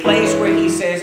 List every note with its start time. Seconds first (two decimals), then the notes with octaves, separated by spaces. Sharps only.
0.04 G2 E3 G#3 B4
0.26 C#5
0.47 E4